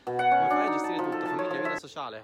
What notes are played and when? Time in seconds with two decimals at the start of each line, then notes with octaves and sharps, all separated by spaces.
0.07 B2
0.19 F#5
0.31 C#4
0.50 D4
0.67 D#4
0.84 A5
0.99 F3
1.12 A4
1.26 A5
1.39 C#5
1.51 F3
1.65 E5